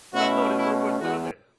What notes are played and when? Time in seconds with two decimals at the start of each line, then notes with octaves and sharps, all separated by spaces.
0.13 B2 A3 C#4 E4 F#4
0.56 E4
0.99 E2 E3 B3 F#4